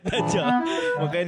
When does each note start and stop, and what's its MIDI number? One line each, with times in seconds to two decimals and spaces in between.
0.15 0.34 46
0.15 0.34 49
0.15 0.34 52
0.15 0.34 53
0.15 0.34 55
0.15 0.34 62
0.41 0.58 59
0.59 0.74 64
0.78 0.91 71
0.96 1.08 50
0.96 1.08 55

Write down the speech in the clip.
dajal Makanya